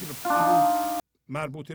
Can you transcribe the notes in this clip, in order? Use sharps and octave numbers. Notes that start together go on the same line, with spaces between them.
F4
D4
F3
D#4